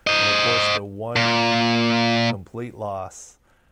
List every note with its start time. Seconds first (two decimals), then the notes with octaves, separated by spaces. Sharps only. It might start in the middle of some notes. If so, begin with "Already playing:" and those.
0.07 C5 D#5
1.16 A#2